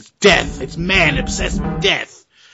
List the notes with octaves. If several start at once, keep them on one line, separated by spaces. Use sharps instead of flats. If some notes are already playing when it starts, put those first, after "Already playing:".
D#3
D3
D#3
D#3
D3
D#3
G3
A3
A#3
G3
D3
D#3